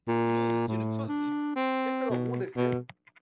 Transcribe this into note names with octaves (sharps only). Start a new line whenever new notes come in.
A#2
A2
D4
C4
B2
B2